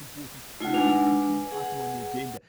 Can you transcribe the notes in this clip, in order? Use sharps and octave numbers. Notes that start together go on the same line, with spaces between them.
A3 D#4 F4 F#5
G#3 D4 B4 G#5
G#4 F#5